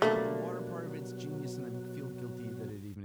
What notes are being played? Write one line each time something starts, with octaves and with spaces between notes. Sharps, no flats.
B2 F#3 G3 A3 A#3 D4